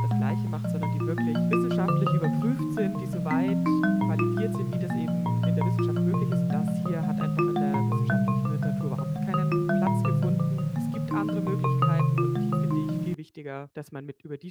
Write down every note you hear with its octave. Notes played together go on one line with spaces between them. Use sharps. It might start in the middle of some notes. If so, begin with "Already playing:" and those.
Already playing: A#2
G#3
A#2
A#2
F3
A#2
F4
A#3
F3
F4
F3
D3
D#3
A#3
D#3
D#4
G3
C3
F3
C4
F3
D#4
G3
A#2
F4
G3
C3
F3
A#3
F3
A#2
F3
A#2
F4
F3
C3
F3
G#3
F3
D#3
G#3
D#3
F4
G#3
A#2
C3
G3
C3
D3
G3
D3
D#3
G#3
D#3
F4
G3
A#2
D3
F3
D3
D#3
A#3
D#3
D#4
F3
C3
C3
D#3
C3
F4
G#3
D#3
D#4
F3